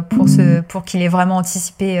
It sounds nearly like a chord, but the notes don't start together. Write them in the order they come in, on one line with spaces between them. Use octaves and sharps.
A3 C4 G3 D3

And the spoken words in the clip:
pour, ce, pour qu'il ait vraiment anticipé.